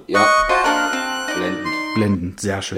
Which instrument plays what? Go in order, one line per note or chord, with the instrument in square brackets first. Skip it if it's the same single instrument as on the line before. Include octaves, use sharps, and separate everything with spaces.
[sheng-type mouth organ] D#5 C#6 [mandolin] F#6
[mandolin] F4 D#5 A5 [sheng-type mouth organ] F#4 C5
[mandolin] A#3 D4 A#4 [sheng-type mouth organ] F#6
[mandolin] C4
D#4 D5
[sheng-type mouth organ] C6